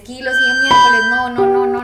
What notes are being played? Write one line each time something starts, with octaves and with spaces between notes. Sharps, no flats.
G6
B5
G4